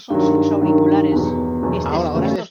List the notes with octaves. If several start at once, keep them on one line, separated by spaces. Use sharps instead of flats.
G2 D#3 F#3
G2 D#3 F#3
E2 B2 F#3 B3
E2 B2 F#3 B3
C#3 F3 A3 C#4